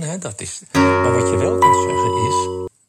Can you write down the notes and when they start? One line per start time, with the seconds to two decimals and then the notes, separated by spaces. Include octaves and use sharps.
0.75 F#2 A#4
1.62 B5